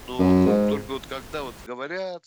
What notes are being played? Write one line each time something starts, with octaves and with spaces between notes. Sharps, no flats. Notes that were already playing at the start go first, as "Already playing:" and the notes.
F#2
G#2